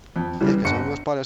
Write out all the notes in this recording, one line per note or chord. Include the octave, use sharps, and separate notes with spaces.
F2
C#3 E3 G3
G1 C#7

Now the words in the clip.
ehkä se on myös paljon